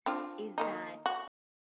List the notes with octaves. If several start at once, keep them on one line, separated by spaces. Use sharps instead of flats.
C4 D4 F4
D#3 A#3 D#4
F#4